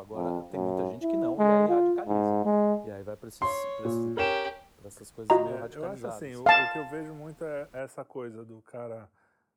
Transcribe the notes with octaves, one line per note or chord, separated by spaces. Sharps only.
F2
F#2
E4
G#3
F4
G#2
G#3
C#5 C6
A#2
C#4 G4 A#4 E7
F4 F#4 D#5 A#5
F5 A5